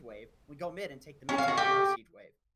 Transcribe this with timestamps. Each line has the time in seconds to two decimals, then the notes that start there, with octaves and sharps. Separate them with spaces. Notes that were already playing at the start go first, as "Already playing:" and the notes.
1.29 C#4
1.38 F5
1.48 F#4
1.57 G4